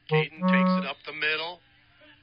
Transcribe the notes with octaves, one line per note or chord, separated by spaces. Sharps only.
D#3
F#3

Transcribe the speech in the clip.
Caden takes it up the middle,